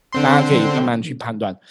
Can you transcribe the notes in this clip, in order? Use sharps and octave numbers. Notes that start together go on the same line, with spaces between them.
D3 C4 C6